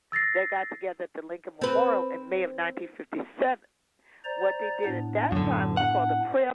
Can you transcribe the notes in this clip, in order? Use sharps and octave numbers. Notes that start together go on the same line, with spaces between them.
E6 A6 A#6 C7
C4 B4
C5 D5 A#5
A2 B3 D4
F#2 D3
F#5